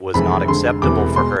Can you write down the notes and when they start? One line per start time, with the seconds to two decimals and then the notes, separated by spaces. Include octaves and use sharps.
0.14 F1 F2 E3 G#3 B5
0.48 F2 D3 G#3 C6
0.82 E1 E2 C3 E3 A3 D6
1.16 B2 G#3 C6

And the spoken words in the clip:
was not acceptable for her